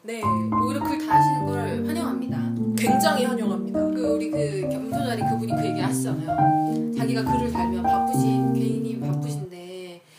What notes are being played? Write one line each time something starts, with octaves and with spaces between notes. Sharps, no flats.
A2 C6
D#4 C6
D#4 A#5
D3 A5
G2
A#3
C4
A#2
A3
G3 G5
A#3
G3
D#4 D#5
D#4 D5
D3 D5
C4 D5
A#2 F5
A#2 G5
D#3 F5
C3
D#3
F5
D#3 G5
A#3
C3
D#2 A5
A#3 A#5
A#3 G5
C3
A#3
C3
D3